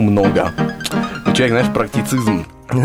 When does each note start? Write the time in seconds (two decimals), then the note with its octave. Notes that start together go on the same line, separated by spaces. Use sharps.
0.23 D#3 G3 A#3 G6
0.35 G6
0.46 G#6
0.58 D#3 G3 A#3 G6
0.69 G#6
0.80 G6
0.91 D#3 G3 A#3 F6
1.03 D#6
1.15 F6
1.25 D#3 G3 A#3 D#6
1.36 G6
1.48 G#6
1.59 C#3 G#3 G6
1.94 C#3 G#3
2.17 C6
2.27 G#3 A#5